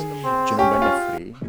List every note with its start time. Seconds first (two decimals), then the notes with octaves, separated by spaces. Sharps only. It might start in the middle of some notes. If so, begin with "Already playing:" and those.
Already playing: G#4
0.24 C4
0.59 C#4 G4
0.82 F4